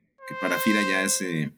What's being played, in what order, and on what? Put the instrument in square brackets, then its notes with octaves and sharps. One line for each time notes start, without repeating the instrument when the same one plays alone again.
[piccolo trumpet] C5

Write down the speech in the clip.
que para FIRA ya es,